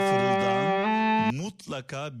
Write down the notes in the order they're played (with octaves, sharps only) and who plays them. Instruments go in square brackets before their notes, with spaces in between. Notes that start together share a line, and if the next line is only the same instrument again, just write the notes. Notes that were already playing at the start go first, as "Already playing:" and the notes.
Already playing: [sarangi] G3
A3